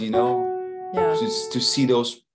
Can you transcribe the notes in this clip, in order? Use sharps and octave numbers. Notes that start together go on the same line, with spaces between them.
F#4
A4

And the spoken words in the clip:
you know yeah to, to see those